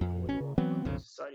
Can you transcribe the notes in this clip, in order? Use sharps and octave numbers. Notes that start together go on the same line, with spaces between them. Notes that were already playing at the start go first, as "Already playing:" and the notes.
F2
A1 C#4
C#3
E3 F#3 B3 C4
B1 F2 C#3